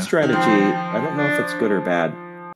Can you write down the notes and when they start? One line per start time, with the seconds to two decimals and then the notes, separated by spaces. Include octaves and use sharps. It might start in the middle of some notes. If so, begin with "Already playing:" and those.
0.22 D#3
0.32 F3 C4
1.15 D4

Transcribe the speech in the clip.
strategy, I don't know if it's good or bad,